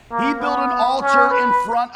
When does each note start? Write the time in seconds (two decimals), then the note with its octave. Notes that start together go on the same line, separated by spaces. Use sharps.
0.12 A#3
0.41 B3
1.01 C#4
1.31 B4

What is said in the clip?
he built an altar in front